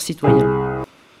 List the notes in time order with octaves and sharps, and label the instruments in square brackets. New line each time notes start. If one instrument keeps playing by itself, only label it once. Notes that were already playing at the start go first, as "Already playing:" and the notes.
[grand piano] C2 G#4